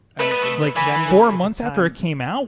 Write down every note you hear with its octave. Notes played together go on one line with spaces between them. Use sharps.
A3 B4 D#5
B3
A3
E3 G#5 B5